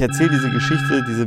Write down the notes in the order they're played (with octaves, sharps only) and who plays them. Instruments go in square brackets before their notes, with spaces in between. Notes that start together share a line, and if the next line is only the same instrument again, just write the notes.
[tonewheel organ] C#3 G5 E6 G#6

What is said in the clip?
erzähle diese Geschichte, diese